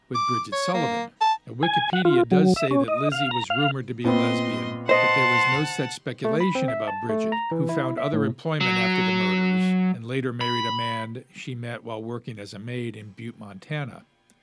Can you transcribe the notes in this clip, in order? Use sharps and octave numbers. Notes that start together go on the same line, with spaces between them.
D6
C#5
A#3
A5
G#5
F#5
F4
F#3
E5
C#4
D#5
F5
A#5
F5
A#2 B3 C4 D#5 C6
C5 D#5 F#5 A5 C6
A3
B5
C4
E5
A5
A3
A#5
E3
E4
E5
A2
F#3
B5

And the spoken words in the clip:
with Bridget Sullivan. Now, Wikipedia does say that Lizzie was rumored to be a lesbian, but there was no such speculation about Bridget, who found other employment after the murders and later married a man she met while working as a maid in Butte, Montana.